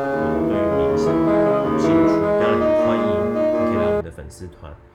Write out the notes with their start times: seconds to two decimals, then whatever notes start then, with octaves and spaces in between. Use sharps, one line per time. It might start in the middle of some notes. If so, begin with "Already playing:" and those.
Already playing: C#3
0.11 D#2
0.31 E3
0.50 G#3
0.68 C#3
0.87 D#2
1.07 E3
1.26 G#3
1.44 C#3
1.63 D#2
1.82 E3
2.02 G#3
2.20 G#3
2.39 A#2
2.58 D#4
2.78 A#2
2.96 G#3
3.16 A#2
3.34 D#4
3.53 A#2
3.72 G#3